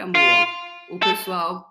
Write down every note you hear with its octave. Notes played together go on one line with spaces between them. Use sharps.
F4
A4